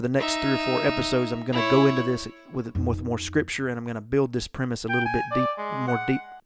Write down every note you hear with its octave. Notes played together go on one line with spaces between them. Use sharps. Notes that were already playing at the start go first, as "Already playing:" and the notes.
D#4 E5
E4 C#5
F2 D#4
G5
G#5
D5
G#3
F#5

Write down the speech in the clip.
the next three or four episodes, I'm going to go into this with with more scripture, and I'm going to build this premise a little bit deep, more deep,